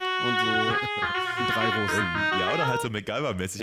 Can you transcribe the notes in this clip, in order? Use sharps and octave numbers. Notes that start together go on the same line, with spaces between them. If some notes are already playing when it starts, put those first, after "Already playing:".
Already playing: F#4
G#4
F4
F#4
F4
F#4
F4
F#4
F4
D#4
F4
D#4
F#4
G#4
A#4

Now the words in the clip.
und so drei Russen. und, ja, oder halt so MacGyver-mäßig.